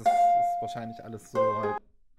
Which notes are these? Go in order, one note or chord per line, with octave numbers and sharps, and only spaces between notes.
F5
C5
G#4